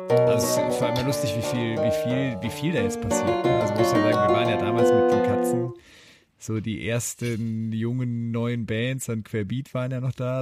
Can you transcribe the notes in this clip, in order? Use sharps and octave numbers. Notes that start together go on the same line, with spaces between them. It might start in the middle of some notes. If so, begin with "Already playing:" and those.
Already playing: F#3
B2 A#4
A#4
F#3 D#4
D4
B3
A#2 D4
D3
D2
D#3
F#2
D3
A#3
F#3 D4
F4
B2 F4
D4
F#3 F4
D#4
B2 F#4
F4
F3
B3
F3